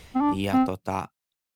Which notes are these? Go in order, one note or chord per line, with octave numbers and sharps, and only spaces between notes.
C4
D4
C4